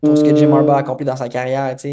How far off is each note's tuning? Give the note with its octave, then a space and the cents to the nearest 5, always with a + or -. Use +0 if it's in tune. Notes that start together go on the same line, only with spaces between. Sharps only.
D3 +40